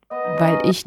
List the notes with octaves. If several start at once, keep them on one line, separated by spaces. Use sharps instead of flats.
B3 D#5
D#4
C#4